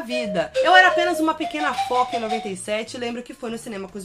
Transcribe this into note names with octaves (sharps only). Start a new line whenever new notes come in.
D#5
C5
D5
D#5
F5
F#5
G5
F#5
F5
F#5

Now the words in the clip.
vida. Eu era apenas uma pequena foca em 97, lembro que foi no cinema com os